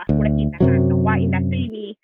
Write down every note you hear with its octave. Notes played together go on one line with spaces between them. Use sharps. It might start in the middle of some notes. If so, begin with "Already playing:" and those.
D2
F#2 C3 F#3